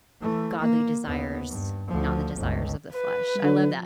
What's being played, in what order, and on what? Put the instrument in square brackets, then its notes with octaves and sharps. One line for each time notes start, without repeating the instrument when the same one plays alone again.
[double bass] E3 A3
A#3
D#2 B3
G2
D2 F3
G1 C#2
[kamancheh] B4
[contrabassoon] D3